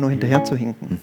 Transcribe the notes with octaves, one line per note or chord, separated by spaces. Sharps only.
G#2
A2 C#4